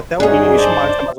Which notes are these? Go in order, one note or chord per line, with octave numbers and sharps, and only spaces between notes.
G2 C#4 D#4 F#4 G#4
C5 D5 A5